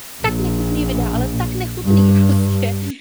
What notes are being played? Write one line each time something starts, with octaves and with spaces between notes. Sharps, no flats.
A#1
G2